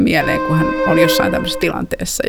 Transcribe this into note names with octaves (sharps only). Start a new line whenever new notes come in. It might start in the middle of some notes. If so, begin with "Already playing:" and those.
D#4 C5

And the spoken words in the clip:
mieleen, kun hän on jossain tämmöisessä tilanteessa